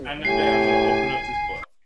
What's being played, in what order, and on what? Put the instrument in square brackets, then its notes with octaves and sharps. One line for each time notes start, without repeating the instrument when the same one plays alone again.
[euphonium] A2 [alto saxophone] G4 [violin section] G#5 [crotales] C7